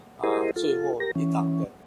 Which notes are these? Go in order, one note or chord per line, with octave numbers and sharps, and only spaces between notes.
E4 G4 G#4 A#4 C5 D#5
F4 A4
G4 A#4 A#6
E3 C#4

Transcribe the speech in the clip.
啊最后一档的